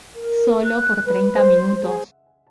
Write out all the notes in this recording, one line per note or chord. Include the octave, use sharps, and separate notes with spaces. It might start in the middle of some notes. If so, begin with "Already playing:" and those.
A#4
F#6
B4
C5
G#4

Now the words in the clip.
solo por 30 minutos.